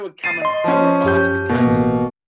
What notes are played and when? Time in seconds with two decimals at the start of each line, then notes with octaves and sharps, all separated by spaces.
0.24 A6 C7 D#7
0.42 D#5 C6
0.64 F3 C#4
1.04 F#2 G4 G6
1.49 B2 A#3
1.66 A1